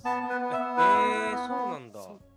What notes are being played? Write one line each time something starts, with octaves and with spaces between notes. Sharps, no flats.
B3 A5
B3
B4
B3
E5
B3
E4 B4
B3
E4
B3
B3